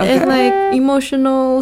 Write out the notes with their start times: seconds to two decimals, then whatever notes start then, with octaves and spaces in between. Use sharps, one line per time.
0.14 F#4
0.20 E4
0.25 F#4
0.31 B3
0.37 G4